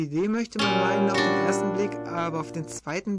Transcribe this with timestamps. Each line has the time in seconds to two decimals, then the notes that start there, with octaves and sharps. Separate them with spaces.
0.59 A#2 G3 C#4
1.14 D4 F#4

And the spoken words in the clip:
Idee, möchte man meinen, auf den ersten Blick, aber auf den zweiten